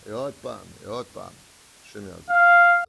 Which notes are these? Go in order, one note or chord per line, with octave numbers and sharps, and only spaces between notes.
F5